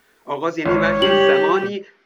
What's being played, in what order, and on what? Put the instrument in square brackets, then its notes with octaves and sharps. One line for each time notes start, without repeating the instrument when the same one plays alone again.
[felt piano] G#1 [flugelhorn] C#5
[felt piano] G3 [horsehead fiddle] G4 [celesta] F#7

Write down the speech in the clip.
آغاز یعنی یک زمانی